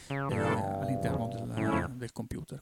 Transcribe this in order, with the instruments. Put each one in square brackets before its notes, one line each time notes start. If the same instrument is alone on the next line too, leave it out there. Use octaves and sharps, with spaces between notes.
[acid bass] C#3
[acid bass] G2 [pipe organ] C#3 E3 A#3 D4 A4
[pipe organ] E2 C#3 F3
[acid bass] A2 [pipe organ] C#3 F3 A3 C#4 E4
[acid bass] F2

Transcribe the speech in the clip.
eh, all'interno del, del, computer.